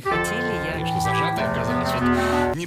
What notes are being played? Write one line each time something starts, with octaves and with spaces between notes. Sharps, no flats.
G4
F2 D3 F3 F4 A4
F4 A4
A2
E3
E4 G4
E2 C3 F3 A3
B3
A3 C4
E2 B2 B3
A3 C4
B3 D4